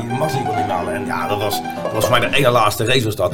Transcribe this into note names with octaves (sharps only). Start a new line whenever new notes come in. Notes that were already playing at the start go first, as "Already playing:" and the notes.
Already playing: G#2
G3 G5
G5
F3 G#5
F#5
F5
E2 F#5
G#5
G3
B2
G5
G3 G#5
G5
E3 F#5
G5
F3 D5
C#5
C5
F3 C#5
F#2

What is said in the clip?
hij Max niet kon inhalen. En ja, dat was, dat was voor mij de ene laatste race was dat.